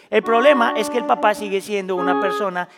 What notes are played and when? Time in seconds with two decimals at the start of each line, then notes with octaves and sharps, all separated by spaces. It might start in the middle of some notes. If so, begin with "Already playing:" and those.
0.24 D4 F#4
1.97 C#4 G#4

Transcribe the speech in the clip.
El problema es que el papá sigue siendo una persona